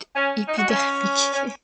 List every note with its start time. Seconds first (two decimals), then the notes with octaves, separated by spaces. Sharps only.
0.16 C#4
0.48 D#4
0.58 F#4
0.69 C#4
1.34 C#4